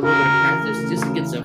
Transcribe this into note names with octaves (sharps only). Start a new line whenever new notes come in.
C#3 A#4
C#3
E3
A3
C#3
C#3
E3